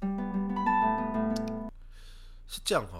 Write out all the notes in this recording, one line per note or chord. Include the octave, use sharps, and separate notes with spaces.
G3
B3
G3
B3
B5
B3 A5
A2
B3
A2
B3